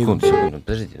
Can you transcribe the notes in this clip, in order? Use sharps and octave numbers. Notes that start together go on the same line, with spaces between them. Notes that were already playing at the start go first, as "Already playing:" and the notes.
G4
G#4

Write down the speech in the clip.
Секунду, секунду, подождите.